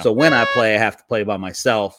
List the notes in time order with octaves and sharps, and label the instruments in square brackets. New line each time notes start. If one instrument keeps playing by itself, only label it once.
[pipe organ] C#5